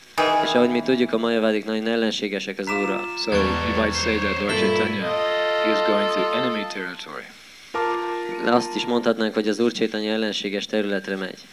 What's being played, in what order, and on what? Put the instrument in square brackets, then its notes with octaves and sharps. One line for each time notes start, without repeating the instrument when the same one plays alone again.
[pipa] D#3 E3 G#4
[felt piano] F4 D6 B6 [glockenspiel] A#5 E7
[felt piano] E1 B3 F#6 [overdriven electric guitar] G3 A4 [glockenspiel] C#6 G#6
[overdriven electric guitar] C5 C#5
[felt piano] G2 A#2 [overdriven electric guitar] E4 [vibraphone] A4 [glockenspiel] B6 G7
[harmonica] F4 A4 D#5
[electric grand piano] F4 A#4 A5 D6 F6